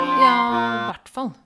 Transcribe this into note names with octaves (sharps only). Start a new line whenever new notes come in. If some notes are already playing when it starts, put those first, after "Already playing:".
Already playing: F3 C4 F4
C6
A#2 A#3 F4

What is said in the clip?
Eller? Ja, i hvert fall.